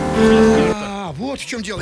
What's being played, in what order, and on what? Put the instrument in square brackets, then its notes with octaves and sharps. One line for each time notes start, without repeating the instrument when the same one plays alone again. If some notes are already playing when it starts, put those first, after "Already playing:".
Already playing: [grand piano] D#2 D3 G3 C4
[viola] A3
[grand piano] D3 F3 G#3